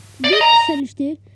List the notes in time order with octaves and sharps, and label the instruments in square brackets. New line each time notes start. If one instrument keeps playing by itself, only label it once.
[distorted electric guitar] D5
D#5
A#5